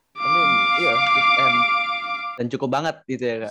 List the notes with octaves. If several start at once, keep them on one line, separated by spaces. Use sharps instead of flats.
F5 D6